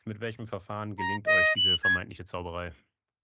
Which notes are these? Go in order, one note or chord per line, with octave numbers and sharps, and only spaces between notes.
A#5
D#5
F#7
G#6